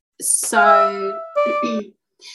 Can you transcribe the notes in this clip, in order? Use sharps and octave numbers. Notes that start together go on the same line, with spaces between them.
F5
E5
D5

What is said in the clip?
so,